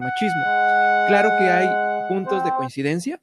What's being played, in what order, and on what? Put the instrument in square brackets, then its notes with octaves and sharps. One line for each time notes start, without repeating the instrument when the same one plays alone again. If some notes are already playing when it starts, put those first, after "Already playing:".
[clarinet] F#5
[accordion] G#3
C4 C5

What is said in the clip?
machismo. Claro que hay puntos de coincidencia,